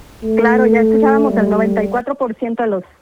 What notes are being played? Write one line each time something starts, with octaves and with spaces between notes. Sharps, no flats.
A3
G3